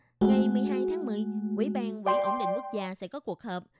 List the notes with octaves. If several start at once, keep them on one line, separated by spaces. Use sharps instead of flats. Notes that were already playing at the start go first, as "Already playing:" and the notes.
G#3 A3 F#4
D5 G5 C6